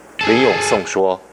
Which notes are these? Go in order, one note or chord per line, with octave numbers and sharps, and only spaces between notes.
G#4 A4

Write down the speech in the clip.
林永颂说